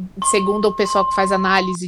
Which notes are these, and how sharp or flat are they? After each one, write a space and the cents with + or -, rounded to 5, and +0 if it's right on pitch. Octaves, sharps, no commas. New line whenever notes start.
C6 +45
C6 +15